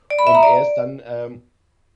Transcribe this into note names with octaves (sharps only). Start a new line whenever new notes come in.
D5
B5
E5
A#5
D5